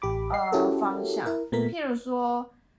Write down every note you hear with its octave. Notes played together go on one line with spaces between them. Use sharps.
A1 G4 B5 D6
D#5 F#5 C7
C#4 E4 F#4 G4 A4 A#4
E4 A#4
A#2 A3 B3 A#4 B6